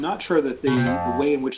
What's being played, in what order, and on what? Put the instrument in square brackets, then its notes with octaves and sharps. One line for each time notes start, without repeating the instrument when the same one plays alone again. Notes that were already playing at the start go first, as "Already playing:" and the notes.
[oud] C#3
C3
F2